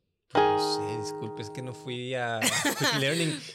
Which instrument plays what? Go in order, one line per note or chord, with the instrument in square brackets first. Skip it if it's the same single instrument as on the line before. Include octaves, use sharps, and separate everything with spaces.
[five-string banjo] D#3 G#4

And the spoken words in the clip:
Pues no sé, disculpe, es que no fui a Quick Learning,